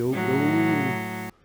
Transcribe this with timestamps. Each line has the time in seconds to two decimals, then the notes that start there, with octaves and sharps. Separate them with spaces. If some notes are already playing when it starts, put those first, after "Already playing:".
0.11 A2 F#3